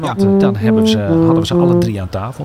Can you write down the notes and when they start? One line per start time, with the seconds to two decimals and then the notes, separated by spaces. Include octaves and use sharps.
0.18 G3
0.62 A3
1.08 E3
1.52 F3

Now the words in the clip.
Want eh, dan hebben we ze, hadden we ze alle drie aan tafel.